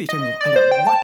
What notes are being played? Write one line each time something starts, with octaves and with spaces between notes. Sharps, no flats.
D#5
D5
C5
G5
A5